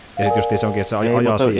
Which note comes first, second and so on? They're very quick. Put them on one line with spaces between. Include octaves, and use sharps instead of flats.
F5 D5 G#5 A#4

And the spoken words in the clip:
Ja sitten just se onkin, että se ei, ajaa mutta, siihen...